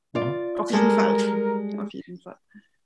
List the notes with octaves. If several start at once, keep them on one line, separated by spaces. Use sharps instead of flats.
F4 D5
G3 G#3 A4 A#4